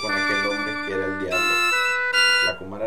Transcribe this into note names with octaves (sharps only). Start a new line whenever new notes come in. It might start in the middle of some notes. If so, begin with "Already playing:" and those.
Already playing: D6
D4
D4
D4
F4 E6
B4
B4 F6